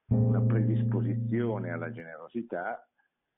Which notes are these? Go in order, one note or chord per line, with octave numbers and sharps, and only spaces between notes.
A#2 G#3 A3 C4